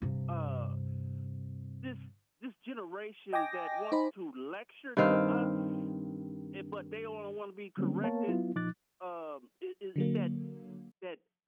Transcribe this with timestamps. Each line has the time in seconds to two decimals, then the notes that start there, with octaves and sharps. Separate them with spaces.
0.02 G2 C3
3.33 D#5 G5 G#5 D6 A#6
3.92 D#4 C5 B5
4.97 G2 D#3 C4 F5
7.77 D3 F#3 G3 A#3 C4 C#4
8.03 A#3 B3 A#4 C#5 F5 A5
8.28 F#3 B3 E4 F4
8.55 A#2 F3 D#4 D6 F#6 A6
9.96 D3 F#3 A#3